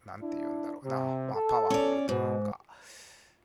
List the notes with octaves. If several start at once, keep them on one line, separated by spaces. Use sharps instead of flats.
D4 E4
C3
A4
C#4 D5
G#2 B2